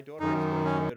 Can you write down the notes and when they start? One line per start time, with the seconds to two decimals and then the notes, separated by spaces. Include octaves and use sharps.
0.20 F#2 D#3 D#4
0.65 C#4